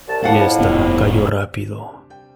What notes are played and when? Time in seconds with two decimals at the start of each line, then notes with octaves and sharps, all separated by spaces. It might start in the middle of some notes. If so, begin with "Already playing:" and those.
0.08 C2 A5
0.24 F2 A2 F5 F#5 A5
0.59 F1 G2 B3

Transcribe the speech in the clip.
y ésta cayó rápido.